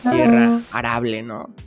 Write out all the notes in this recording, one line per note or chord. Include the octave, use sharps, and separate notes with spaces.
B3
E4
D#4
A#3